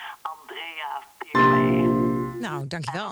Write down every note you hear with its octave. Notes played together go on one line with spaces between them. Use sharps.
A#1 C3 C6 A6
F4